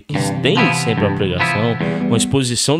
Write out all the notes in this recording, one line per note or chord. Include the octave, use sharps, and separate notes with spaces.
D3
G2 C3 E3
F3 B3 E4
G2
F3 B3 E4
E2 G3 B3
G3 B3